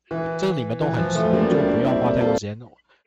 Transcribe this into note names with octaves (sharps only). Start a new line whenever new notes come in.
E3
E3
F3
F3 A3
G3 A#3
G3 A#3
A#3 D4
D4
C4 E4
F4 A4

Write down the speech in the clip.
这个你们都很熟，就不要花太多时间。